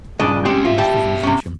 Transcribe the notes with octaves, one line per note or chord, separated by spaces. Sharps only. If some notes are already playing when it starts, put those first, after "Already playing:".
G2 A#2 C#3 D4 D5 D#5
G#3 C4 C#4 G4
B2 F4 E5
G3 G4 A5
C3 C#4